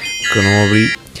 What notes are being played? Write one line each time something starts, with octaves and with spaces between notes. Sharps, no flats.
C7 D#7 G7
F6 G#6 A6 B6 F7 F#7
G#6 A#6 C7
D7